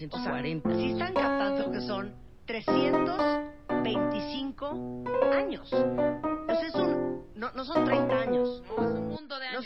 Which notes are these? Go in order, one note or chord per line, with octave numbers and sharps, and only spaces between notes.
B3 B4
A2 F3
C#4 C#5
B2
C3 F3 D#4 D#5
D#4 D#5
D4 D5
B2 D4 D5
D4 D5
B2
B4
C5
C#4 C#5
B2 C4 C5
D4 D5
D#4 D#5
E4 E5
C3 F3 D4 D5
B2 D#4 D#5
C#4 C#5
C4 C5
B3 B4
A4
A2 E3 A#3 A#4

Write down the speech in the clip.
sea, 340. sí están captando que son 325 años. O sea, es un. No, no son 30 años. No, es un mundo de No años.